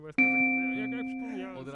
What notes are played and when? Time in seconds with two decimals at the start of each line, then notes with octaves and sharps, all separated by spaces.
0.18 C4 D7